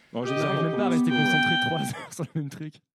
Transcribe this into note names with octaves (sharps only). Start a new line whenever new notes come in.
G4 D#5
B3
G5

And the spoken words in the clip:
En général, J'arrive même pas à rester tôt, ouais. concentré 3 heures sur le même truc.